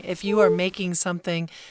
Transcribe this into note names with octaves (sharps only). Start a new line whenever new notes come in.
A4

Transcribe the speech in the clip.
If you are making something